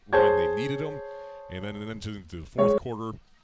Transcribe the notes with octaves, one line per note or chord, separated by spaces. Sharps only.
G#4 C5 C#5 A5 G6 G#6
G#3 C#5